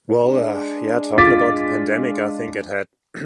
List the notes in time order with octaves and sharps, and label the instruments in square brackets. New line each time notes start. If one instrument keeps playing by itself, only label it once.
[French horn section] G#3 D4
[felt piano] F4 [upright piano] D6 A6 B6